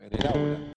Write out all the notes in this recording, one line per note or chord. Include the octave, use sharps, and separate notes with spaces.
A2
G2
C#3
A#2
D3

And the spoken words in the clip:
en el aula.